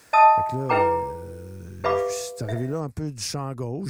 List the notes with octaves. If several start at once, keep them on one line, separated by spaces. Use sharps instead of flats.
D#5 E5 A5 D#6 E6
E4 G#4 B4 G5 A#5 D6
G4 B4 E5 F5 B5 D6
E5